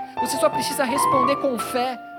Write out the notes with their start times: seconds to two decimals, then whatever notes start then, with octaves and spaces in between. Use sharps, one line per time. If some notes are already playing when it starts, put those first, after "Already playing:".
Already playing: G5
0.17 A5
0.35 E5
0.53 A5
0.88 A#5
0.96 C6
0.99 B5
1.12 C#6
1.23 D6
1.59 E6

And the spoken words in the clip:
Você só precisa responder com fé